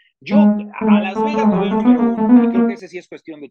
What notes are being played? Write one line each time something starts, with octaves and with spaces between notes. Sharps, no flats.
G#3
A3
G#3
A3
A3
G#3
F#3
G3
A3
B3
A#3
A3
B3
A#3
A#3